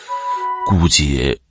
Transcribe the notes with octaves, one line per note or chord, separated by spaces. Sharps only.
C#5 B5
F#4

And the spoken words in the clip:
估计。